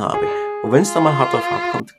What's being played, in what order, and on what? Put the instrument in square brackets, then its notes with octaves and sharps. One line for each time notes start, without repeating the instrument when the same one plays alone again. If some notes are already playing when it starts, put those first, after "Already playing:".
[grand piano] G#4
[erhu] F4